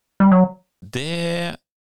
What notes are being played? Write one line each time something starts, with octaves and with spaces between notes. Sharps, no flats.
G3
F#3